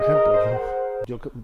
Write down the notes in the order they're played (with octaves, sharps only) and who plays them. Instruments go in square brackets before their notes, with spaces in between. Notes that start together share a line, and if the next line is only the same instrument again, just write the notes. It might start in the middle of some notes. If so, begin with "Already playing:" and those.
Already playing: [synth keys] G#4 [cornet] D#5
[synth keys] A#4
C5
[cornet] F#5